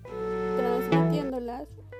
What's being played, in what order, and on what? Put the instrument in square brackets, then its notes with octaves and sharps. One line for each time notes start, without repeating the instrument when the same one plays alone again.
[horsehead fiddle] F#3 A4
[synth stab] E3